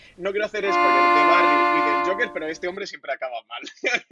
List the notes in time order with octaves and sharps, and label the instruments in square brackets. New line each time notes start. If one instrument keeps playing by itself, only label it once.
[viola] D4 F4